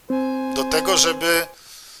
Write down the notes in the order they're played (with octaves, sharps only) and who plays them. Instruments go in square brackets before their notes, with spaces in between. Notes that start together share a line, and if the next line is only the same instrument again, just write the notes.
[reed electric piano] C4 [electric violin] C5 G#5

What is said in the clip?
do tego, żeby